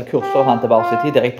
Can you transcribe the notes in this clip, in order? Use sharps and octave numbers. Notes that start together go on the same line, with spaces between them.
G4
F4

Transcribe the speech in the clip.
del kurser av han tilbake i tid, Erik